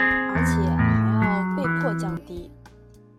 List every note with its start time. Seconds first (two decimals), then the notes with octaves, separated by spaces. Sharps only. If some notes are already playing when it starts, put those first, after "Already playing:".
Already playing: C4 G#4
0.35 E2
0.79 A2
1.22 F#3
1.64 E3